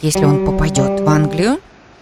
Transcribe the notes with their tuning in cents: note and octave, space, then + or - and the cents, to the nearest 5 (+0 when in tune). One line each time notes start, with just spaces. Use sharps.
G3 -40
G3 +5